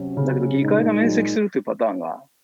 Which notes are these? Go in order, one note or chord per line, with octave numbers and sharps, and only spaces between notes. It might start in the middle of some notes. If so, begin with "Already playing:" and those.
Already playing: C3 F#3 C#4
C#3
A#2 G#3 D#4
F#3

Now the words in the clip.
だけど議会が免責するというパターンが